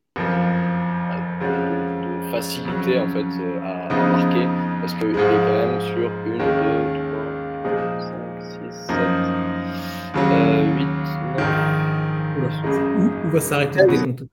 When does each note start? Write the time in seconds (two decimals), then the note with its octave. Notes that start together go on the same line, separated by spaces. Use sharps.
0.16 F#1 F2 F3
1.40 F2 F3 G#3 C#4 F#4
2.65 F2 C#3 F#3 C#4
3.90 F2 C#3 F3 B3 D#4
5.14 G#2 F3 G#3
6.39 D#2 D#3 G#3 C#4
7.64 A#2 F3 G#3 D#4 G#4
8.89 F#2 F3 A#3 D#4
10.14 D#2 C#3 F#3
11.38 A#1 G#2 D#3
12.64 G#1 F#2 C#3 G#3 D#4
13.88 B2 F#3 B3